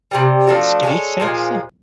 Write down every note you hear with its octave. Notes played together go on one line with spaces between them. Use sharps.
C3 E3 G3
F3 A3 D4 F#4
G#3 C#4 F#4 A4
A#2 F3 G#3